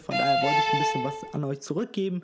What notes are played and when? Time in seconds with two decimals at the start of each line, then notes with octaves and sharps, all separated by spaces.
0.11 F5
0.44 A4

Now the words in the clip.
Von daher wollte ich ein bisschen was an euch zurückgeben.